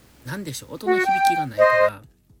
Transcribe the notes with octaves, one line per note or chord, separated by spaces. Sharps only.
F#4
G5
C5 D#5